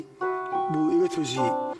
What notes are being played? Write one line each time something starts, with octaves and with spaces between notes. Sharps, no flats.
F#4 B4 E5
G5 C#6
C4 D4 A5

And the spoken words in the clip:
buu iga toosiyey.